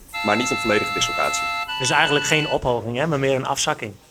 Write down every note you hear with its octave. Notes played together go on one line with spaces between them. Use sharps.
F5 A5 E6
A5 B5 F#6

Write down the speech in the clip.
maar niet een volledige dislocatie. Dus eigenlijk geen ophoging, hè, maar meer een afzakking.